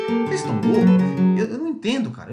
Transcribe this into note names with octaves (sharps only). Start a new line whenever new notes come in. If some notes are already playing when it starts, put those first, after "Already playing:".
Already playing: G4 A4
A#3
D3
D3
A#3 G4 A4
G#4 A#4
F#3
A4 B4
C#3 G#4 A#4
F#3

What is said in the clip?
vocês estão loucos, velho? Eu, eu, não entendo, cara.